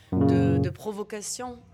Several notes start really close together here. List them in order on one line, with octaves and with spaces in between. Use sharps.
F#2 A#2 C#3